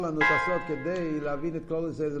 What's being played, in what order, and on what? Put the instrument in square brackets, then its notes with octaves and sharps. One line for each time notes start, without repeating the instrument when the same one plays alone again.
[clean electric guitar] C5 F5 G#5 B5 C6